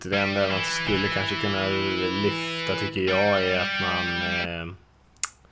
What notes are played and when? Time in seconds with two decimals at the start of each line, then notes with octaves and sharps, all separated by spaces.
0.14 G3
0.51 E3
0.88 E3
3.08 G3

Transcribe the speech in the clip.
Det enda man skulle kanske kunna lyfta tycker jag är att man eh,